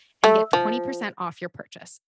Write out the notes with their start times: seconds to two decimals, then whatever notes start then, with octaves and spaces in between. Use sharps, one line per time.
0.24 A3
0.53 F3